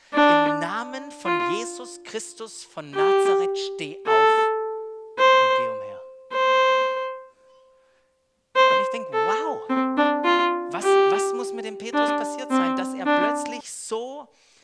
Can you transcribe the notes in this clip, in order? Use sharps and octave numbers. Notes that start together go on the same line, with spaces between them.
D4
F4
G4
A4
C5
C5
C5
A4
C4
D4
F4
G4
D4
C4
D4